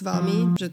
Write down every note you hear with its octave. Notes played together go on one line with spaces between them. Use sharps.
F3